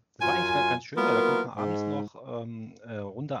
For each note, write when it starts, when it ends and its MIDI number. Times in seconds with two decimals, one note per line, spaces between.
0.21 0.74 42
0.21 0.74 65
0.21 0.74 80
0.96 1.41 54
0.96 1.41 58
0.96 1.41 59
0.96 1.41 64
0.96 1.41 65
0.96 1.41 70
1.56 2.02 44